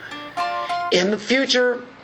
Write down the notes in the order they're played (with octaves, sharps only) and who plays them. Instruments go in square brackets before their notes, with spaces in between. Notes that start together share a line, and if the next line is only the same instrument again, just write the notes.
[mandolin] D4
F4 D5 A5 C6
F4 C6